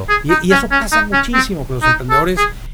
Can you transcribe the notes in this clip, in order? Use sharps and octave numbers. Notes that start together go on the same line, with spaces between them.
G#4
D#4
C#4
C#4
D#4
C#4
C4
D#4
A4
G#4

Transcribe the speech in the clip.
y, y, eso pasa muchísimo, que los emprendedores